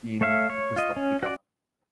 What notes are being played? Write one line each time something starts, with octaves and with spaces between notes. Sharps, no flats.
A3 C#5 E5 F5
C#5
F4 D#5
C#4
F#4 D5